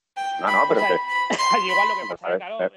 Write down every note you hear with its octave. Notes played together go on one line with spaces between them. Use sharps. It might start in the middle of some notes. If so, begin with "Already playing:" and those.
G5
B5
B5
B5
C6
B5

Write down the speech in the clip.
No, no, pero allí igual lo que pasa es claro,